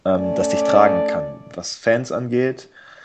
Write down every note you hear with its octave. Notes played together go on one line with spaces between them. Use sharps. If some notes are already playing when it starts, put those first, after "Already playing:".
A3 C#4 D5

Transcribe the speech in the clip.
ähm, das dich tragen kann, was Fans angeht,